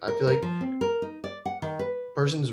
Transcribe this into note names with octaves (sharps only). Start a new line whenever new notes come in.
A#4
A#4
F3
C4
A#4
D#4
D5
F#5
D#3
B4